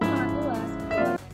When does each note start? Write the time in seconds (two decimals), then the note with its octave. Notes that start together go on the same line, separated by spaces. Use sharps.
0.01 G#2 F3 G#3 C#4 E4 E5
0.91 E5
0.97 C3 F3 A#3 D4 F4 F5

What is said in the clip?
sangat luas betul